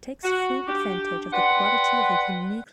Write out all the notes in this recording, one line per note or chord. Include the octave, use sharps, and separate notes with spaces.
F#4
D4 G4
B4 D5 F#5 G5 C6